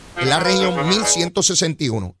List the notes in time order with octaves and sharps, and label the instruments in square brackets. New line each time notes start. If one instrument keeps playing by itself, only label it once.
[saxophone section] F3
D3
F#3
[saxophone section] F3 [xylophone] B4 F5 B5 F6
[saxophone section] D3
C#3
B2
A2
[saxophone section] G#2 [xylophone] G#4 D5 G#5 B5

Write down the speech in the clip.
en la región 1161.